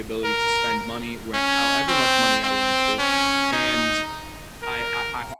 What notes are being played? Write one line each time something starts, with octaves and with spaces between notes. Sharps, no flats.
A#4
C#4
C4
C4
C#4
D#4
A#4